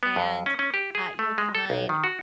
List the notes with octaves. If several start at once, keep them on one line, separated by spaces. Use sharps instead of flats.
B3
F2
C#4
C#4
G4
G#4
A3
G#3
A4
B1
D#3
F#4